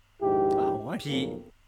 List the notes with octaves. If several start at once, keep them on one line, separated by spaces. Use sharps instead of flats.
A#1 D#2 G#2 E4 G4
B1 F2 C#3 F3 A#3 C#4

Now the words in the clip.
Ah ouais. Puis